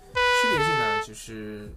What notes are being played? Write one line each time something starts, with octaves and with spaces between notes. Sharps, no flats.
B4
A4